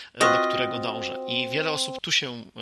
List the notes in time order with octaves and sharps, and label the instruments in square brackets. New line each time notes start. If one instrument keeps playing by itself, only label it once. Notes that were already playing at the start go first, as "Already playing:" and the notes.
[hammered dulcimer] C4 [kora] F4 F#4 B4 [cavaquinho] D#5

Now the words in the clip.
y, do którego dążę. I wiele osób tu się